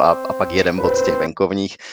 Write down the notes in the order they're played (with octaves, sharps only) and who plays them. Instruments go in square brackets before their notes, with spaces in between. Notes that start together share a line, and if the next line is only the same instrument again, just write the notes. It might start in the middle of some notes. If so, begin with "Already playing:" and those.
Already playing: [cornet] C4
[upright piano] B4
[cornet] C4 [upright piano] C5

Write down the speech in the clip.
a, a pak jeden bod z těch venkovních,